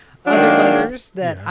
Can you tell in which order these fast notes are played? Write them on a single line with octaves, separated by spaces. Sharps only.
F#3 D4 G#3 D#3 A#3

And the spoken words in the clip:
other letters that Yeah.